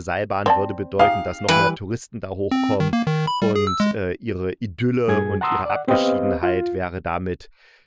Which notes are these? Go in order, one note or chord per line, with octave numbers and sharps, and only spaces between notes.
C4 C5 D5 A5
D#4 G4 G#4 F5
E3 G3 E4 B4
C4
D#3
A#3
D#3
B5
G3
G#4
E6
G#3
G2 G#4 G#6
F#5 A5 A#5 C6 D#6 E6
D5 F#5
B3 C4 G4 B4 D#5 F5
F4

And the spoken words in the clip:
Seilbahn würde bedeuten, dass noch mehr Touristen da hochkommen und äh, ihre Idylle und ihre Abgeschiedenheit wäre damit